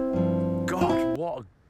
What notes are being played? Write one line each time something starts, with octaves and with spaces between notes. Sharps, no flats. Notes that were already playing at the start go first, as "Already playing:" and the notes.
Already playing: C4 E4
G2 F3
F4
C4 E4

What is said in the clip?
God, what a,